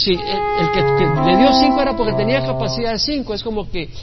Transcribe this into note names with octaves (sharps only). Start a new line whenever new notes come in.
G#4
C#3
C4 E4
C3